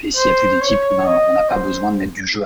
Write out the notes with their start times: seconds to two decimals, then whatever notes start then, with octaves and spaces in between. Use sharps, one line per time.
0.16 C5
0.61 C#5
1.05 D#5
1.49 C5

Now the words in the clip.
Et s'il y a plus d'équipes, ben, on n'a pas besoin de mettre du jeu